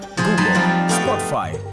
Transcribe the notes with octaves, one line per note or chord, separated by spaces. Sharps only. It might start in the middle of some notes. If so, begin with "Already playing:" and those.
F3 G#4 C5
F#3 D#4 G5 A5 B5 C6
F3 G3 C4 F4
A3 B3 F5 G5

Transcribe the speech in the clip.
Google, Spotify